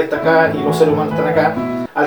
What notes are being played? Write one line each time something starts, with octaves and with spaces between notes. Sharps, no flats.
E4
E3 C#4
A2 A4
F#4
E3
A2 A4
E3 B4
A2 E5
B2 E4